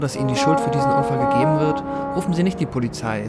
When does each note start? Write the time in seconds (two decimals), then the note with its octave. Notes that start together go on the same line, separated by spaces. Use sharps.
0.14 G#3
0.35 C#4
0.57 A#3
0.78 C#4
0.98 A#3
1.19 C#4
1.41 D#4
1.61 C#4
1.83 C#4
2.25 A#3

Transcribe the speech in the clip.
dass ihnen die Schuld für diesen Unfall gegeben wird, rufen sie nicht die Polizei,